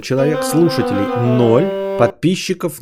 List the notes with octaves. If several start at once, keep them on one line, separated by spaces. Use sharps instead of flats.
B3
C4
B3
C4
B3
C4
B3
A3
G3